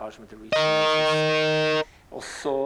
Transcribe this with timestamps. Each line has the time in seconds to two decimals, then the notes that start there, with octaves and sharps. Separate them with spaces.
0.53 A#4 D#5